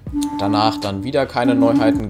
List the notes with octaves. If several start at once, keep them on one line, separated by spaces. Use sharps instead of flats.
D4
C#4
C#4
D4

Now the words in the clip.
Danach dann wieder keine Neuheiten.